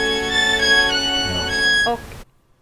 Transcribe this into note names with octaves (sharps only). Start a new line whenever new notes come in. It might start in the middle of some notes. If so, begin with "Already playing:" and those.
Already playing: A3 C#4 F#4 A4 G#6
A6
G#6
F#6
G#6